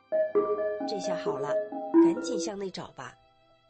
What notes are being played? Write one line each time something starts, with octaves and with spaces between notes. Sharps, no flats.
D#5
G#4
D#5
C#4
D#5
G#4
D#5
C#4
E4
B4